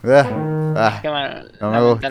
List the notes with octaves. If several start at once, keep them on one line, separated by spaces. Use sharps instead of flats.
B3
A2
D#3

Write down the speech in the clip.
Ah, ah. que, mano, no me gusta.